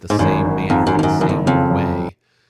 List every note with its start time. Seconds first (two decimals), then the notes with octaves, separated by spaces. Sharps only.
0.10 G#2
0.19 G#1 F#2
0.45 G#1
0.70 F2 G#2
0.87 F#2
0.95 F2 D#3
1.03 F#2
1.20 F#1 F#2
1.29 F2
1.45 F2 C#3
1.70 F#2